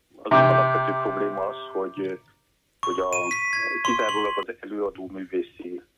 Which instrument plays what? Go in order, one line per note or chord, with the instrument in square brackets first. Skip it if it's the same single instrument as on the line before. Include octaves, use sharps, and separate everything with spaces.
[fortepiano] C3 [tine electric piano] A#5 D6 G6
[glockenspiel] C#6
D#7
B6
G#6
C6
F#7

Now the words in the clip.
az alapvető probléma az, hogy, hogy a, kizárólag az előadó művészi